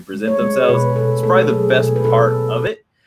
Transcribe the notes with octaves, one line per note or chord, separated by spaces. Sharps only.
G#3
C#5
G#3
B2 B4
B2 A4
A3 A4
F#3 G#4
B2 A4
B4
B2 A4